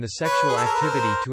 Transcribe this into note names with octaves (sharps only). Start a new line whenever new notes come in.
B4 C#5
G#4
A4
A#4
B4
A#4 C5